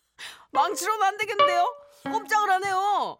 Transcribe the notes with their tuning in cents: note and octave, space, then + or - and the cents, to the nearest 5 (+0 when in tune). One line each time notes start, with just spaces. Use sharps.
C5 +0
D5 -35
C#4 -20